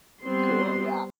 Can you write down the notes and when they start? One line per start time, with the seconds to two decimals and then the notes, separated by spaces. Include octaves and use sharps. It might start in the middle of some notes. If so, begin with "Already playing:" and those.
0.23 G3 B3 C4 C6